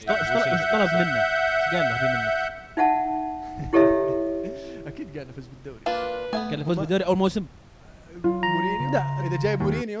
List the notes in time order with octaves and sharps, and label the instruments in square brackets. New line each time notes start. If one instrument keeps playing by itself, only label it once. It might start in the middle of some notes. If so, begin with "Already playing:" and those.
[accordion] E5 F#5 G6
[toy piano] D#4 E5 F#5 A5
E4 G4 A4 C#5 D#5 E5
[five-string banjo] A#3 D4 F4 [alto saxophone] B4
[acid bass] A3 [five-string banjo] B3 F5 G#5
[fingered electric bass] F#3 [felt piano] F4
[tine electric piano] A#5
[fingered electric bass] C#3
[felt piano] D#2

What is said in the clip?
إيه، طلب؟ منه؟ وش قال له أبي منك؟ أكيد قال نفوز بالدوري قال له فوز بالدوري أول موسم مورينيو لا. إذا جايب مورينيو